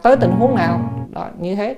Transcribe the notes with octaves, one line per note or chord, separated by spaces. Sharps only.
F2 G#2 B2 A#3 C#4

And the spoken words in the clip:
Tới tình huống nào? Đó, như thế.